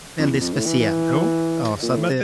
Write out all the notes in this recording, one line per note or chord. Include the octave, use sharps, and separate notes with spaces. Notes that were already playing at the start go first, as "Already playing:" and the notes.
F2
E2
F2
A2
E3
E3
A#2
A2